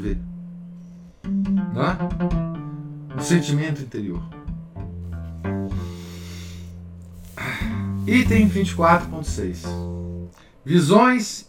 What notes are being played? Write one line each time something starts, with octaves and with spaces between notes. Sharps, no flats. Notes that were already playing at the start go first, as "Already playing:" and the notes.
Already playing: F3
G3
G3
F3
E3
F3
E3
F3
E3
D3
C3
D3
E3
D3
E3
G2
F2
E2
G2
G2
F2
A2
G2
G2
F2
E2
E2
F2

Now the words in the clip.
ver. Não é? Um sentimento interior. Item 24.6 Visões